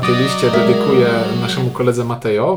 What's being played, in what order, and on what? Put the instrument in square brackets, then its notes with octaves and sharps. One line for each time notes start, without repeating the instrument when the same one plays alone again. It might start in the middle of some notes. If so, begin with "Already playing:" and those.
[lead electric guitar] F#3 [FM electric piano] D5 D#5 D6
[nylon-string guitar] G#3 A#4 E5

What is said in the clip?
tej liście dedykuję naszemu koledze Mateo,